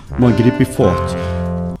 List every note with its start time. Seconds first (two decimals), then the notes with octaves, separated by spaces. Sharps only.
0.09 C#2
0.22 C3 D4
0.81 F2 C3 C4
1.08 F2